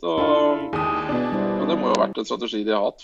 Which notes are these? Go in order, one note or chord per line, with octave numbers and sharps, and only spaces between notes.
D4 E4 F4 A4
D#2 G#4 D#6
B2 D4
G3 E4 C5